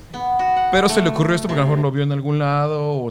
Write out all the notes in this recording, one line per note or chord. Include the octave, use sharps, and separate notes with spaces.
B3
F#4
F#5
A3
C3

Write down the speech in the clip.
Pero se le ocurrió esto porque a lo mejor lo vio en algún lado, o